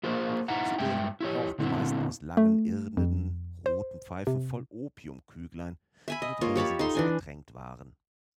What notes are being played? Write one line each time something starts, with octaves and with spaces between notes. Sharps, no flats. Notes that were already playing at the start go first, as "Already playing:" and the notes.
A#3 F4 G#4 A#4 C5
D#4 E4 F#5 A#5
G2 G#3 E5 G5
E4 G4 C#5
A#2 D3 B3 C4 E4
A3
F2
C5
C3
E5 G#5 B5
D#5
A#3 F4 C#5
G4 C#5 A5 B5
D#4 A4 C6
E3 D4 G#5